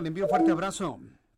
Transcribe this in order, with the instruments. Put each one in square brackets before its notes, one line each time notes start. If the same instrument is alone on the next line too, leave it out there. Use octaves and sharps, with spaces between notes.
[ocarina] D5
A#4
F#5
E4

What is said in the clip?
Le envío un fuerte abrazo.